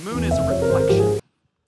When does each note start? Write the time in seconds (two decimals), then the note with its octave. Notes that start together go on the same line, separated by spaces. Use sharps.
0.11 E2 E3
0.31 F1 E5
0.50 F2 C3 F3 C#5
0.62 A#4
0.69 G#1 C5
0.80 A#4
0.89 G#2 F3 G4
0.99 G#4